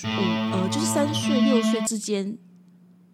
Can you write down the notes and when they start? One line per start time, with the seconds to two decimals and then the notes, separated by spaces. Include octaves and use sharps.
0.04 A2
1.23 A3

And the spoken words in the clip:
五呃，就是三岁六岁之间，